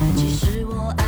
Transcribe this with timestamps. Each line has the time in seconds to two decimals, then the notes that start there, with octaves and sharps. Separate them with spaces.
0.01 D#3
0.09 F#2
0.17 D3